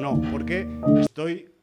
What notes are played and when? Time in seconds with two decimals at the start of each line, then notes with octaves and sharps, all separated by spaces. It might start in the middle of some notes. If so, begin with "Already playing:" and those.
Already playing: D5
0.11 D#2 D#3 A#3
0.83 D3 A3 D#5